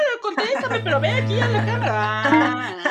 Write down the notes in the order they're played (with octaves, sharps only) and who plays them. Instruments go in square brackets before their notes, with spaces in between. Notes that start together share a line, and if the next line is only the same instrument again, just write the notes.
[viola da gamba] A2
[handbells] D#4 C7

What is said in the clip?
Contéstame, pero ve aquí a la cámara.